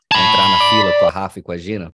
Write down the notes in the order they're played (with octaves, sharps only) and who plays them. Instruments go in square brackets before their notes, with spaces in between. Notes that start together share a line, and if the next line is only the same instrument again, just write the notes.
[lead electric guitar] A5 B5 [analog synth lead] G#6
[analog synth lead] D5